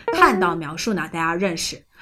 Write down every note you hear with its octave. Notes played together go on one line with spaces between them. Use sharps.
A#4
E4
F#4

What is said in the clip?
看到描述呢，大家认识。